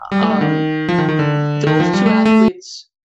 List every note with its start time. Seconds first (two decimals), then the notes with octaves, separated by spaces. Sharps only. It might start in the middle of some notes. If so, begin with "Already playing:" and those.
0.12 G3
0.22 A3
0.30 G3
0.41 D#3
0.89 F3
0.98 D#3
1.08 D#3
1.19 D3
1.67 D#3
1.80 F3
1.93 G3
2.06 A3
2.25 A3